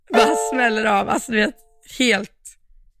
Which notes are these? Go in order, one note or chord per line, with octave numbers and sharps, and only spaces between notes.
A4 D5 F5